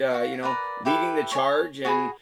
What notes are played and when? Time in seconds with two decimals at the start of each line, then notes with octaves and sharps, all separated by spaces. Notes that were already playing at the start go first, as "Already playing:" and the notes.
0.11 F#4 F5
0.43 A#4 B4 D5 F#5
0.85 E4 G4 A4 B4
1.32 C#5 G#5
1.85 F#4 G#4 G#5 B5